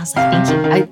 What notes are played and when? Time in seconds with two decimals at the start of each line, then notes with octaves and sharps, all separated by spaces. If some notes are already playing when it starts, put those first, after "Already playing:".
0.16 C3 F5
0.33 C3
0.48 D#3
0.64 D#3